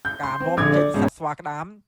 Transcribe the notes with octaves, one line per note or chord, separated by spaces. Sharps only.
G6
C6
C4
A#1 D3 D6 G#6
D5
G#2 B2 C#4